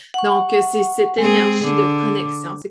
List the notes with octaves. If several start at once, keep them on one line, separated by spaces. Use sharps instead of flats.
F#5 C#6
G#3 C4 G#4
D3 D6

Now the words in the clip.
Donc, euh, c'est cette énergie de connexion. C'est